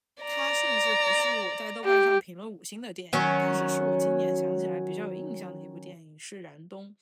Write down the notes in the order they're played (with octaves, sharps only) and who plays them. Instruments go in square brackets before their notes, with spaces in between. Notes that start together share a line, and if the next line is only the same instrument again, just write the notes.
[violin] D5 A#5
[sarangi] G4
[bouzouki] D#3 F#3 C#4